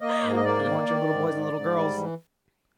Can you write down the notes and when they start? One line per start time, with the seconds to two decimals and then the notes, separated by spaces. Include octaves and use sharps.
0.01 A#3 D#5
0.22 G#2
0.36 D#5
0.44 A#3 D5
0.66 D#3
0.88 D#3
1.09 G#2
1.31 G#2
1.53 G#2
1.75 G3
1.97 E3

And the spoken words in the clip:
We want your little boys and little girls.